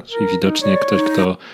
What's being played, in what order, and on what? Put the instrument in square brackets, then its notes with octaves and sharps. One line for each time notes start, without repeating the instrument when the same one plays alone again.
[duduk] A#4
D#4
[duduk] C#5 [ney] D5
[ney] D#4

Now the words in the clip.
Czyli widocznie ktoś, kto